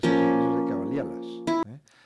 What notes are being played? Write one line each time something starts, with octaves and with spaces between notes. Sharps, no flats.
F3 A#3 C#4
E4